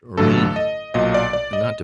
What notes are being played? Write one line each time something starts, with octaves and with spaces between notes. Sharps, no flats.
A1 G2 D3 F#3 A3 A4
D#5
B1 A#2 F#3 D#5
D5
D5
D#5